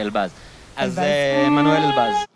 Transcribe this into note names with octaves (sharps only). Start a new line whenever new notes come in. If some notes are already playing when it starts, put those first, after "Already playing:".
D4
G#4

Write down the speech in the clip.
אלבז. אז. אה, עמנואל אלבז.